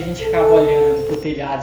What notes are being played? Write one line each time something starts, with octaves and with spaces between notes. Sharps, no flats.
A4